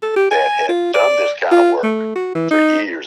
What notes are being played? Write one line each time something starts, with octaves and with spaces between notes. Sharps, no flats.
A4
G4
G#5
F4
D5
F4
A3
F#4
E3
D#4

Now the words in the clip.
that had done this kind of work for years.